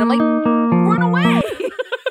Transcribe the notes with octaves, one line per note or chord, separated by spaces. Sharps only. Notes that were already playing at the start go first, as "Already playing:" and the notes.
Already playing: A#3
D#4
A#3
F3
F3
A#3